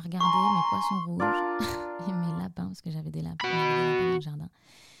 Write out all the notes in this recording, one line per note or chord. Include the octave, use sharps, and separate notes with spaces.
G#5 A#5 C6 C#6
D4 F4 A#4 D5
F#4 B5